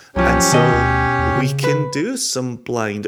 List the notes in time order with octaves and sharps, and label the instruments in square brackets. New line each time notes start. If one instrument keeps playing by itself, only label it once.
[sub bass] C2 [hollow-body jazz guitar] F#2 F3 [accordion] C#4 G4 C#5
[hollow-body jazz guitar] B2 D#5 [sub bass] D#3
[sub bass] D2
D#2
C#3
[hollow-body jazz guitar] B4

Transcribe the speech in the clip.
And so we can do some blind.